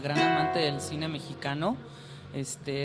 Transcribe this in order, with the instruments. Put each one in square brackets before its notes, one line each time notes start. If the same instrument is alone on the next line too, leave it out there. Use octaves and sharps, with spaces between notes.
[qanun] E4 F#4 C5 F#5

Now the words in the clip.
gran amante del cine mexicano Este